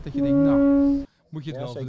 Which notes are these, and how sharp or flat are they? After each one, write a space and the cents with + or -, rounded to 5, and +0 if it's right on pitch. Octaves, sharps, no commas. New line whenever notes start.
C#4 +15